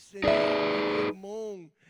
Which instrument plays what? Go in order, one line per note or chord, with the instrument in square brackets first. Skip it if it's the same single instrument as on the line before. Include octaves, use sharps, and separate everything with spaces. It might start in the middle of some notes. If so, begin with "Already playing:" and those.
[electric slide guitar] D#4 G#4 B4 [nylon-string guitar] D5 E5